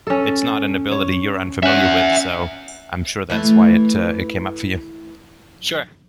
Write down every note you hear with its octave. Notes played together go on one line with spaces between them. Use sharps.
C#4 A4
C#5
C#4 E5 F#5
E3 A3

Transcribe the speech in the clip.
it's not an ability you're unfamiliar with. So I'm sure that's why it uh, it came up for you. Sure.